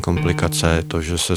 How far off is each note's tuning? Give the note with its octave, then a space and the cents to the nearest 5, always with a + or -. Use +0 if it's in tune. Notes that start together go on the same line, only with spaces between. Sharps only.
D#3 -45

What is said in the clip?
komplikace, to, že se